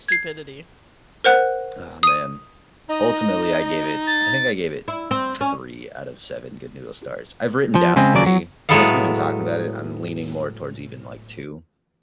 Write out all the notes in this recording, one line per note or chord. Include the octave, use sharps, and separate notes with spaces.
G#6 C7
A#4 C5 F#5 F#6
D#6 D#7
D#4 D#5
A6
E4
C4
C#4
F3
C#3 G#3 C4
D#2 C#3 F#3 D5
F#3
A2 F#3 G#3 B3 A4 F5